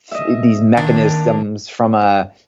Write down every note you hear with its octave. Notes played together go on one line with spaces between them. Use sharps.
D#5 E5
D#3 A#3 D4